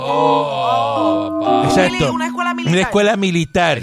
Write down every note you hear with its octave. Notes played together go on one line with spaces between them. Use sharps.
C#4 A#4 B4 G#5 A#5 B5
F5
D#4 E5 C6
C4 D4 F#4 D#5 F5 G5
B3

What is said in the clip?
Oh, oh. papá. Exacto. una escuela militar. Una escuela militar.